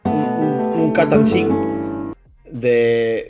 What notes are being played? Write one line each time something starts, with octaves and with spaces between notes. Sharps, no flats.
A3 B3
B2
G4
A3
A3
D3
G2 A3
E3 B3
G2 C#4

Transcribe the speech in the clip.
un, un, cut and sing de,